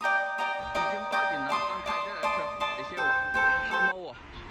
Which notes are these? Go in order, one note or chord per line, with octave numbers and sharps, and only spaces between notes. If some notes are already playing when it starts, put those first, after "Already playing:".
D5 G5 A#5 D#6
D5 G5 A#5 D#6
D5 G5 A#5 D#6
D5 G5 A#5 D#6
D5 A5 C6 D#6
D5 A5 C6 D#6
D5 A5 C6 D#6
D5 A5 C6 D#6
A4 C5 G5
A4 C5 G5
A4 C5 G5